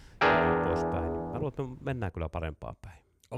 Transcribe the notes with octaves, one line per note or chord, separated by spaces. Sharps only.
E2 D4 G#4 A#4 E5 G5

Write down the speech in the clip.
ja niin poispäin. Niin mä luulen, että me mennään kyllä parempaan päin.